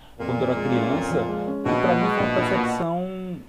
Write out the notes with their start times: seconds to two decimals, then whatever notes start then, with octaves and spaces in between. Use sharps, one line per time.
0.19 F2 A#2
0.38 F3
0.57 G#3
0.74 C#4
0.93 F2
1.10 F3
1.29 G#3
1.47 C#4
1.66 A#1 B2
1.84 A#2
2.02 G#3
2.20 A#1
2.38 A#1
2.56 A#2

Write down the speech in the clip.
quando eu era criança e para mim foi uma percepção